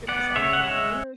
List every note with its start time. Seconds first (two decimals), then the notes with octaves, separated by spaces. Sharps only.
0.08 B3 D5 F#5
0.36 C#3 C#5 E5
0.53 F#5
0.63 G#3 C#5 E5